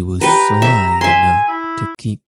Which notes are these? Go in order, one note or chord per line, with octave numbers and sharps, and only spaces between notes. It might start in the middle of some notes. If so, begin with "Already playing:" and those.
G4 B4 A#5
E5
E5 G#5 C6
E4